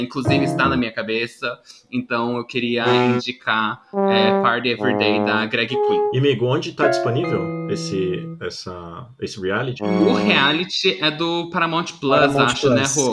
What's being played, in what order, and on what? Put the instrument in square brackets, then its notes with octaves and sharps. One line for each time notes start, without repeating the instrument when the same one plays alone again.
[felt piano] C#3 E3 F3 D#4
E2
[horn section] B2
[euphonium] G3
G#2
G#4
[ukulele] F4 C#5 E5
[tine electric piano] E3 D#6 C7
[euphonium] G#2 [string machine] F#3 C#6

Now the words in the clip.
Inclusive está na minha cabeça. Então eu queria indicar é, Party Everyday da Greg Queen. E, amigo, onde está disponível esse, essa, esse reality? O reality é do Paramount Plus, Paramount acho, Plus, né, Rô?